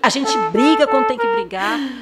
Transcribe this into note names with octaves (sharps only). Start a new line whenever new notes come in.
A4
A4
A4
A#4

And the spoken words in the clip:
a gente briga quando tem que brigar,